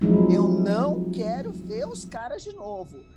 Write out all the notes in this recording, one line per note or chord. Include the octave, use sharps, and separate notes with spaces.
F3 F#3 G#3 C4 D#4 E4